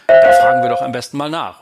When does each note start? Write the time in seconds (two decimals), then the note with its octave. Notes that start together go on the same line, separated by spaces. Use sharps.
0.09 C5 E5
0.25 C5 F5
0.40 C5